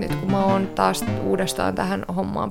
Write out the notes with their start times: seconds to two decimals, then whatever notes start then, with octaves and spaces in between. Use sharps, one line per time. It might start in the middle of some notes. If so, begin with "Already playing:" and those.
Already playing: F3
0.10 D3 D4
0.29 C3 C4
0.40 G#3
0.49 A#2 D#3 A#3
0.78 D3
1.02 A#3
1.07 G#2 C3 G#3
1.65 D3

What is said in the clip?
nyt kun mä oon taas uudestaan tähän hommaan